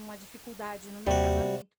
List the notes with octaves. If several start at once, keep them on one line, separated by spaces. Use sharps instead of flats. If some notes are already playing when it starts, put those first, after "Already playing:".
D#2 C3 G3 F#4